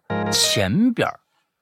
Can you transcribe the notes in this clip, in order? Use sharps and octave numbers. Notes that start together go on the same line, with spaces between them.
G#2 F3 G#3 A#4
A#4
D#5